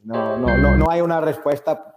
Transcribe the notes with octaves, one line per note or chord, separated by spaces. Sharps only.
G4 G#4 C5 C#5 D#5 E5
C2 G3 F4 C#5 G6 C7